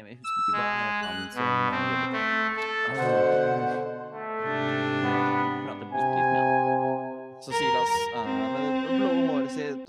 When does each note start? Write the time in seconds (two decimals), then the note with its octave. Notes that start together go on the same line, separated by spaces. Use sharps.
0.24 E6
0.53 G#3
1.02 F#6
1.35 B2
1.71 C4
2.13 A3
2.56 A4
2.97 B2 D3 C5 F#5
4.12 A3
4.42 G#2 C3 D4
5.04 B3
5.93 C3 G#5
7.52 A#4
8.24 C4